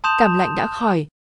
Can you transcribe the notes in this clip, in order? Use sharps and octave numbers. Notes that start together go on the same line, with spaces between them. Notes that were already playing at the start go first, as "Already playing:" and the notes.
A5 C6 D#6 G6 E7 F7